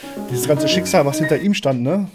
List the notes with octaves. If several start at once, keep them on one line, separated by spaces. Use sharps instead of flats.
C#4
G#3
B2
C#3
D#4
F#2
D7
D#4
A#6